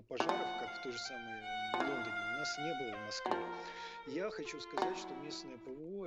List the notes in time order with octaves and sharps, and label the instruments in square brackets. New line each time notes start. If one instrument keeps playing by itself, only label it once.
[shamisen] E3
[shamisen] F3 [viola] F#5
[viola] F5
G5
F#5
[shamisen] F3
[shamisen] E3 [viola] F5
[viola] F#5
C5
[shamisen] F#3
[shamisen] F3 [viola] A#4
[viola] A4
F4
[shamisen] G3
[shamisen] F#3 [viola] E4